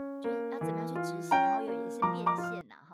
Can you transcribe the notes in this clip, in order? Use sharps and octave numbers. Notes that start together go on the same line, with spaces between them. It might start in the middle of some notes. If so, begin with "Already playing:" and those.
Already playing: C#4
A#3
E3
F4
C#4 G5 A#5
A#3
F3 A#5 D6
A#5 D6
F4
F6